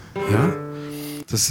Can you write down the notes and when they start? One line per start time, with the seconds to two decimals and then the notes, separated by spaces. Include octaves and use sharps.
0.16 G3
0.22 C4
0.28 G2
0.34 C#3
0.40 D3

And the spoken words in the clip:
Ja? Das